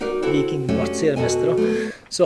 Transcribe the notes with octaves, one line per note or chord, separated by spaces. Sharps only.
D#4 F#4 A#4 D5
C4 E4 F#4 A4 F#5
A3 C#4 D4 F#4 G4 A4
B2 F#4 A4 D#5 G#5
A3 B3